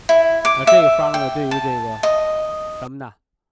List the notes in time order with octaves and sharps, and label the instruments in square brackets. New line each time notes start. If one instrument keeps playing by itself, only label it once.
[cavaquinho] E4
D6
E5
G5
A5
D#5